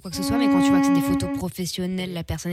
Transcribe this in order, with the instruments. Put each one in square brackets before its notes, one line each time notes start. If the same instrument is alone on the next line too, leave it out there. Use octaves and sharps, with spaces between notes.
[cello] C#4